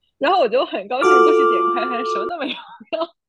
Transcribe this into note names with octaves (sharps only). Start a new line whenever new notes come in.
F4 F#4 A4 D6 F6